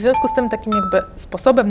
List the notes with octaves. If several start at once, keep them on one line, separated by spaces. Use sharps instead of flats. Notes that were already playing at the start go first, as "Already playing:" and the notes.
A5
E6